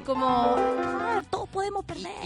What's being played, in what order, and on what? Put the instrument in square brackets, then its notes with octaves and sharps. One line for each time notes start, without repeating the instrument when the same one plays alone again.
[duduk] C4 [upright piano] A5 C6
[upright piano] A5 C6
B4 D5
G4 B4
F4
[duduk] C4 [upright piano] F4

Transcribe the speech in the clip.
claro. Como, ah, todos podemos Y, perder.